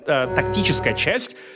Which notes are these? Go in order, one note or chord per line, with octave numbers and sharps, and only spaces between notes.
C2 G#2 F#3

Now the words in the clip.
э, тактическая часть,